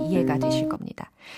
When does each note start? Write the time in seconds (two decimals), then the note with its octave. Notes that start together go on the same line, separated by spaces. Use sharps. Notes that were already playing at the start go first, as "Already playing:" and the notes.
Already playing: D#4
0.15 C3
0.42 D#4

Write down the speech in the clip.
이해가 되실 겁니다.